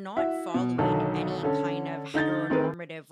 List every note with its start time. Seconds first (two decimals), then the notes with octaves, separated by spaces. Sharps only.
0.17 E4 F#4 E5
0.54 B2
0.78 B1 D3 D#3 F#3 A4
1.43 D3 C#4 A4
2.14 D3 D#4 G6 A6
2.50 D#3 A3 C4 G#4 A#4 B4